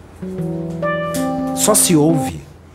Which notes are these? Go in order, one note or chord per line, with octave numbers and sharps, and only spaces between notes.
F#3
E3
D5
C4
C4
C4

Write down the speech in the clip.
Só se ouve